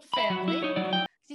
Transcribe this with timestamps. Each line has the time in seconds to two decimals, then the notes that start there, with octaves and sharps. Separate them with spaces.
0.14 E5 B5
0.30 F#3 F#4
0.48 E4
0.63 D#4 C#5
0.76 F#3 D5
0.93 G5